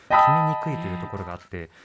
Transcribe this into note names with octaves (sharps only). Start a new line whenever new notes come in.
D#5 G5 A5 B5 D#6 E6